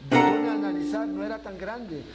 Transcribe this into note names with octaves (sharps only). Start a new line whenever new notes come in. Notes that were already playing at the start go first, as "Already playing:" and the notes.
C4 D4 A4 A#4 F#5 A#5